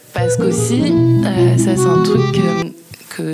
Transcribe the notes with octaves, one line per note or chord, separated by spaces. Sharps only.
A#2 B4
F3 A#3 C#4 A#4
G4
A#2 G#4
G4
F3 A#3 C#4 D#4
E4
B2
G#3 C4
B2 F4
G#3 C4 E4
E4
C3 F#4
E3 G#3 B3
G#4
C3 G4
E3 G#3 B3 G4